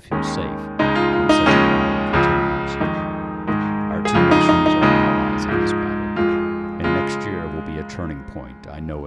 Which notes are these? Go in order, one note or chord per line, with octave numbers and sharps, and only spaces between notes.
D#2 D#3 G#3 C#4
C#2 C#3 G#3 D#4
F4
F4
D#4
D#2 C#3 F3 G#3 C#4
C#2 C#3 F3
F2 D#3 G#3 D#4
G#2 D#3 G#3
G#4
F2 C#3 F3 G#3 F4
D#4
D#4
D#4
D#2 C#3 F3 G#3
G#2 F3 G#3
F2 F3 G#3 F4
C#3 G#3 F4